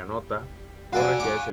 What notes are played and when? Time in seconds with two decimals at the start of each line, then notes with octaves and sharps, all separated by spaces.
0.93 F#4 A4 D5 F5 G#5
1.20 F#5 D6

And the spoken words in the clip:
anota, corre hacia ese